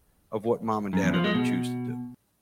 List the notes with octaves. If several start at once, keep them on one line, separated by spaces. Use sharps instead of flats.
F#2
E2
F3
G#3
B2